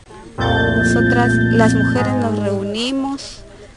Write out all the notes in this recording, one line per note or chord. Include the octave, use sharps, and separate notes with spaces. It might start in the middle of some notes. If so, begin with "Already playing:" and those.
C2 F2 A#2 A3 G6 A6
G#2 G#3